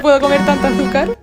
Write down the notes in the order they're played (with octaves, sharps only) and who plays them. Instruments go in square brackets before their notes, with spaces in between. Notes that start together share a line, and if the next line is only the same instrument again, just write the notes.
[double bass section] F#3 G3 A#3 [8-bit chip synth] F#4